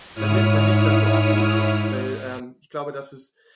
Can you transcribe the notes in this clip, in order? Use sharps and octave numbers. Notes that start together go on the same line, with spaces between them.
G#2 E4 C#5 D#6 F6